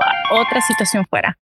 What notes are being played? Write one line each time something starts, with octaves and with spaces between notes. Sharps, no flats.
G5
F5
C#6
C6
A5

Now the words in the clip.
otra situación fuera.